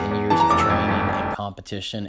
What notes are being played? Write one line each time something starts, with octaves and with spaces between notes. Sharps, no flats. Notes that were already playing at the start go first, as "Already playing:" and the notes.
Already playing: E2
E2
E3 A5
A#5
F1 D6
E6
F2
G1
G1